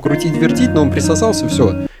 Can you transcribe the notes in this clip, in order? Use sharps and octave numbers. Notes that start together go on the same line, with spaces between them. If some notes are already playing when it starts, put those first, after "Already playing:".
D#4
D#3 F4
D#3 A#3
B3
C#4
F#2 D#4
F#2
C#4
D#3 D#4
D#3
F#2 C#4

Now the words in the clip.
крутить, вертить, но он присосался, все.